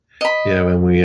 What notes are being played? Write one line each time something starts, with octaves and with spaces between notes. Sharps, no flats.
D#5 B5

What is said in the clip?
Yeah, when we